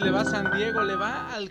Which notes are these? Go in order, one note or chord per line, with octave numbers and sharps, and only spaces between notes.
E2 C3 D#3 G3 C4 F#6
F#6
F#6
G6
D#6